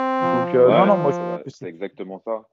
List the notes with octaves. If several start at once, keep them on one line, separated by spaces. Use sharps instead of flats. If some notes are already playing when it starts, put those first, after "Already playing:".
Already playing: C4
F3
F3